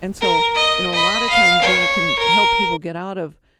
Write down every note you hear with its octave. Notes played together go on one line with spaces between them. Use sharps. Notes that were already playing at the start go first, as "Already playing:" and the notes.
A#4
D#5
D#5 B5
F5
C#5
A#4